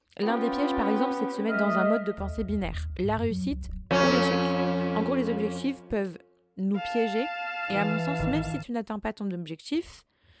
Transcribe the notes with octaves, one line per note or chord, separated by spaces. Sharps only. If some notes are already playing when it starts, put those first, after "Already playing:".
B3 C#4 F4 G4
A3 D#5 E5 F6
D#2
B1
E2
F1
D#2
C#2
G#2
F#2
F#3
C#2
D#1
F2 C#4
F5 A5
E3
G#1 D#3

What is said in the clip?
L'un des pièges par exemple c'est de se mettre dans un mode de pensée binaire, la réussite ou l'échec. En gros les objectifs peuvent nous piéger et à mon sens même si tu n'atteins pas ton objectif,